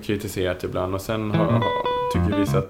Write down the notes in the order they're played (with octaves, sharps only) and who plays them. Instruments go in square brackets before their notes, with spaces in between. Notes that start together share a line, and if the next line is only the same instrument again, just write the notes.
[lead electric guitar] E3
A#2
B4
B4
F2
D4
C#2